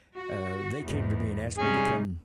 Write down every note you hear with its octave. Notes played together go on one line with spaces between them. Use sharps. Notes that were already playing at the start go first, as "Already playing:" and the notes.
F#4
E2 G#2
C3 G3 C#4 D#4 G#4